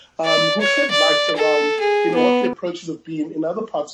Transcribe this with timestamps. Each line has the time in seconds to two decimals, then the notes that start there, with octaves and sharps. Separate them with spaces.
0.25 D5
0.61 C#5
0.90 D5
1.36 A4
1.80 G#4
2.15 B3